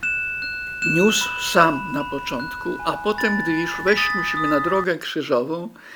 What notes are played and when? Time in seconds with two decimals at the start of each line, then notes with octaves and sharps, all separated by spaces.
0.03 F#6 E7
0.42 F#6
0.82 F#6 E7
1.21 B5
1.61 B5
2.00 B5
2.40 F#6
2.79 G#5
3.18 B5 A6
3.58 B5
3.88 B6
3.97 D#6 A6
4.37 D#6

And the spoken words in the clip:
Niósł sam na początku, a potem, gdy już weszliśmy na drogę krzyżową,